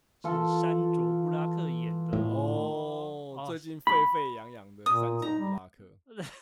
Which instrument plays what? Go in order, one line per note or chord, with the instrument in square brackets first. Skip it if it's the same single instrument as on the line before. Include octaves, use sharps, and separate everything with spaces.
[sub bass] E3 [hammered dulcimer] F4 A4
[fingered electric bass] A2
[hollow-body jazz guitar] B5
[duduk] A#2 [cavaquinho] D#6
[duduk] D#4 [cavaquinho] A#5
[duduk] G3